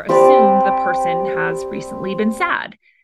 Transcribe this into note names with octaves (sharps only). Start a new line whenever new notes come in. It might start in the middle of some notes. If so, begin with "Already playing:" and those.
C4 G4 B4 D5